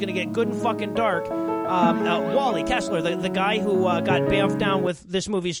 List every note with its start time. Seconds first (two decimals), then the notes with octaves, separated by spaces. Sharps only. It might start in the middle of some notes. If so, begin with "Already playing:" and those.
Already playing: A2
0.09 D#4
0.26 A2
0.43 G#3
0.61 D#4
0.78 D#4
0.95 C#5
1.13 A4
1.31 E4
1.48 A4
1.65 E4
1.82 A3
2.00 G#4
2.18 C#4
2.35 C#4
2.52 E4
2.70 C#4
2.87 E4
3.05 F#3
3.22 F#3
3.40 F#3
3.57 C#4
3.74 A2
3.91 C#4
4.09 C#3
4.26 D#4
4.44 G#3
4.61 G#3